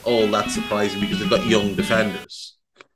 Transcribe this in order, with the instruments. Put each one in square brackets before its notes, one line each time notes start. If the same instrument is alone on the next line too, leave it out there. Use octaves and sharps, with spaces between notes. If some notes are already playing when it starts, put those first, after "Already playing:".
[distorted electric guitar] D4
[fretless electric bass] B3 [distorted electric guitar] E4
[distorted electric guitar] E4
[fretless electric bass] B3 [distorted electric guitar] F#4
[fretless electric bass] A3 [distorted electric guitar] G#4
[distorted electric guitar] A4
G#4
[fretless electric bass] G#3 [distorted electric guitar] E4
[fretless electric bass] F#3 [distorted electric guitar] F#4
[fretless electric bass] F#3 [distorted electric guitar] G#4
[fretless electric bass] F#3 [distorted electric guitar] G#4
[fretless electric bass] F#3 [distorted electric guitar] F#4
[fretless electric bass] F#3
[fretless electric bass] G#3 [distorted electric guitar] D4
[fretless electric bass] F#3 [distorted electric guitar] B3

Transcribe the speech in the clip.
all that surprising because they've got young defenders.